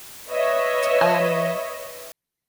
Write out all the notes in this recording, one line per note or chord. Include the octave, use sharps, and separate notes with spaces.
B4 C#5 D#5 E5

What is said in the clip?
Ähm,